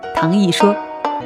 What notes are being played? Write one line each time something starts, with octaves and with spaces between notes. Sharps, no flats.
E4
D#4
D4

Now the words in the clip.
唐毅说